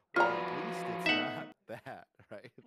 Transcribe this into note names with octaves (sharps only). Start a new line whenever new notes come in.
F3 F#3 F4 B4 D5 A#5
A3 B3 D#4 E5 F#5